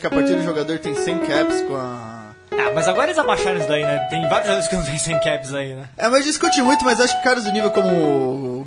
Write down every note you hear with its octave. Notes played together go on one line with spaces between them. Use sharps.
C#4
D#4
G#4
F#4
E4
D#4
E4
F#4
G#4
D#5
E5
D#5
B4
G#4
D#5
E5
F#5
F#5
E5
D#5
E5
E5
F#5
A5
G#5
F#5
F#5
E5
E5
F#4
E4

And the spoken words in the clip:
que a partir do jogador tem 100 caps com a Ah, mas agora eles abaixaram isso daí, né? Tem vários jogadores que não tem 100 caps aí, né? É, mas discute muito, mas acho que caras do nível como o,